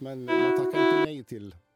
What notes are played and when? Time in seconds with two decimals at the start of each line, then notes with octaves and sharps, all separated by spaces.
0.28 E4 F#4
0.73 E4 F#4